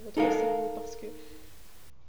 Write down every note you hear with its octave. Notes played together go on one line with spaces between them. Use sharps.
D#4 A4 A#4 F5